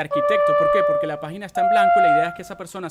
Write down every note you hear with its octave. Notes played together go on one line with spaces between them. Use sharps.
D5
F5